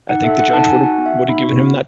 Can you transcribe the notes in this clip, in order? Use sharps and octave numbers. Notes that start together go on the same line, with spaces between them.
D#4 F#5
A4 E5
A4 F#5
D#4 A5
D#4 G#5
F#4 F#5
B3
E5
B3
D#4 B5
F#4
B3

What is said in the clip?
I think the judge would have would have given him that